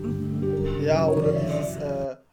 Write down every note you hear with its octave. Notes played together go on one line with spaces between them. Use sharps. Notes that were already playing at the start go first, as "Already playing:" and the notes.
Already playing: G2 D3 G4
D3
G2
G4
F#2 A#4
C#3
F#2 B4
C#5
E3
D5
F#2 E5
D5
E3